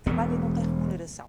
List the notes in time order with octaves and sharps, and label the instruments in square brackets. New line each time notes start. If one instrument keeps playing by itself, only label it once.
[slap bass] E1 B3